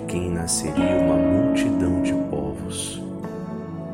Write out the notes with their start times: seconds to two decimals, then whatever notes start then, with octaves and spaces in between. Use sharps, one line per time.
0.77 C#4 D#4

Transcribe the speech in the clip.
quem nasceria uma multidão de povos.